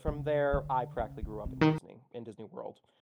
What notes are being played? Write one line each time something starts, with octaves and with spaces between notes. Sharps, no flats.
C#3
D3
C#3
C#3
C3
D#3